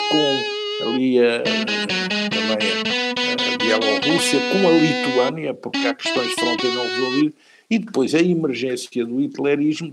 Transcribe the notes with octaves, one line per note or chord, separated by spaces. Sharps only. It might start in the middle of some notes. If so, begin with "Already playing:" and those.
Already playing: G#4
A3
G#3
F#3
G#3
A3
A3
A3
B3
B3
B3
B3
C#4
B3
C#4
B3
C#4
E4
F#4
E4
F#4